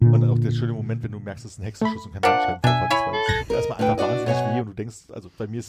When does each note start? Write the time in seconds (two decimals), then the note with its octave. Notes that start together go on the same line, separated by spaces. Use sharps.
0.01 A#2 D3
1.81 A3 B5
2.23 F3 D4 A#4 F5 F#5
2.64 B2 D4 E5 G#5
2.90 E4 C#5 B5
3.13 A4
3.26 F#6 G#6 A#6
3.50 A#4 D#5
3.79 A2 D3 B4 G5
3.98 D4 F#4 D5 D#5
4.26 B2 C#5 F#5 G#5